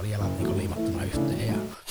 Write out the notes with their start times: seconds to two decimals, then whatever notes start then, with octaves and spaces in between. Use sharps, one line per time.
0.21 F#1
0.39 E2 B2 F#3 A3
0.57 G#2
0.75 E3 A3 E4
0.94 C#2
1.13 C#3 E3 A3 D4
1.31 G#1
1.49 G#2 F#3 A3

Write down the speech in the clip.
oli jalat niin liimattuna yhteen ja